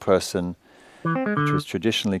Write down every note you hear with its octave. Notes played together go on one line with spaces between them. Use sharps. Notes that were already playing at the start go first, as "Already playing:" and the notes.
E3
C4
G#3
D3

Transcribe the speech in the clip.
person which was traditionally